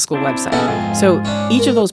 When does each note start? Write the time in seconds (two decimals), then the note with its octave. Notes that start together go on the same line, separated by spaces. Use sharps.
0.14 C4 D4 E4
0.52 B2 B3 C#4 E4 G#4 A4
0.68 F2 G#2 F4 G#4
1.25 C#4 D4
1.59 A#4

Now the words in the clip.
school website. So each of those